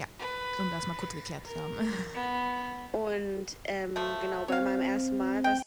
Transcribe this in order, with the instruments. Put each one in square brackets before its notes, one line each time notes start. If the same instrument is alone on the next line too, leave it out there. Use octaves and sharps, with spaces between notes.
[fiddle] B4
A#4
B3
[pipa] F3 A3
[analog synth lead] C4 [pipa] C#5 F5
[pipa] G5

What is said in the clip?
ja. Um das mal kurz geklärt zu haben. Und ähm, genau, bei meinem ersten Mal war es